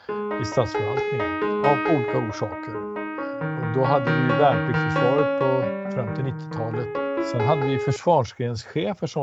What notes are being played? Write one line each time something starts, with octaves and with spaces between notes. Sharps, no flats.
G#3
D#4
D#4
G#4
G#4
D#4
G#3
D#4
G#4
D#4
D#4
D#4
G#3
D#4
C#4
D#3
D#3
C#4
D#3
C#4
D#3
D#3
C#4
C#4
C#4
G3
G3
D#3
D#3
D#3
G#4
C#4
E4
G#4
G#4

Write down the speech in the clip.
i statsförvaltningen av olika orsaker. Och då hade vi ju värnpliktsförsvaret på, fram till 90-talet Sen hade vi försvarsgrenschefer som